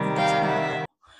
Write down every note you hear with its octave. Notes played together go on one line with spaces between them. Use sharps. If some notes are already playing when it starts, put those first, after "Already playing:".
Already playing: C3 D#3 G3
F5 G5
E5 F#5